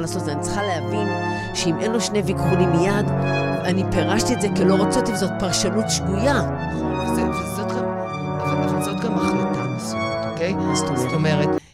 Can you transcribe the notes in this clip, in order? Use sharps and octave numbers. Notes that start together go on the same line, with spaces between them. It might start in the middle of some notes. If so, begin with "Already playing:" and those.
Already playing: G#2 F3
G#2 F3 C6
A5
A2 F#3
E2 C#3 F3
G#5
F#2 C#3 E3 A5
G#5
G#2 F3
G5
F#2 D#3 F#3 G5
F#5
A2 E3 F#5
F5
E2 C#3 E3 F#5
D#2 D#3 F#3 A5
D#6
A2 F#3 D6
F#2 D3 F#3 D6
D6
G2 D#3 F#3 D#6
D6
A2 E3 D6
C#6
F#2 D#3 F#3
C6
F#2 D#3 F#3 C#6